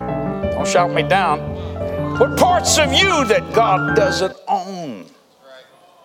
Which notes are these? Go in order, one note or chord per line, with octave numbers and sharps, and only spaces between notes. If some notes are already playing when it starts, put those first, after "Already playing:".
Already playing: B1
D3 E5
G3
E1 D5
G3 D5
D3 C5
D2 D5
G3
D2
F1
F1
E5
F1 D5
D5
D3
C6
F1 F6
F6
F2
B5
F2 G5
F1 E5
E2 F5
G5
E2 D6
E6
E2
E2
D3 D6
E6
D3
F6
E2 G6
C4 G6